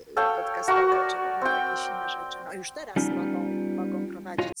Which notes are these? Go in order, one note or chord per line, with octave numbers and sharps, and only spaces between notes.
A4 C#5 F5 G5
F#4 A#4 C#6
D5
C4 G5
G3 B3 C#4 D#4 F4
F4 F#4 G#4 C#5 D#5 F5